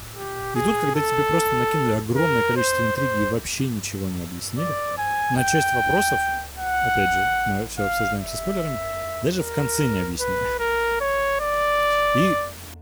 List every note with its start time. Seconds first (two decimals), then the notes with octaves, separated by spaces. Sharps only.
0.15 G4
0.56 G#4
0.95 A4
2.16 A#4
2.57 C5
2.97 C5
4.58 D5
4.98 G#5
5.37 G5
6.58 F#5
7.78 F5
8.20 E5
9.40 A#4
10.20 B4
10.60 A#4
11.01 C#5
11.41 D5